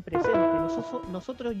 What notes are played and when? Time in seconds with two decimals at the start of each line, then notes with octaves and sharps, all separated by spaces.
0.15 F4
0.24 B4
0.34 E4